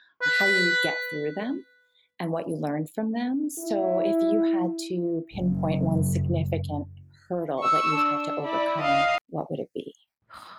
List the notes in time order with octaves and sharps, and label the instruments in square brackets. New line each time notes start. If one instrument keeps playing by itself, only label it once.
[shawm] B4
[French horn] E4
[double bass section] F#1
[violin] C#6 E6
D4
E4 D5
D#5 F5